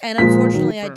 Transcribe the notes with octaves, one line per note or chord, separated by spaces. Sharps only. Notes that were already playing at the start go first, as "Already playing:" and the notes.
A#2 F3 G#3 B6
D#3 F#3